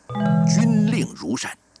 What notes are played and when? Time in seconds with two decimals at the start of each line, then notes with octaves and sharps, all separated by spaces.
0.10 B2
0.15 G#3
0.20 E3
0.26 C#3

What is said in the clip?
军令如山，